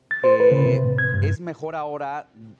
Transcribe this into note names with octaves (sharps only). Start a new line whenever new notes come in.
A6
C5
B4
C#3
C3
A2
G#6
G2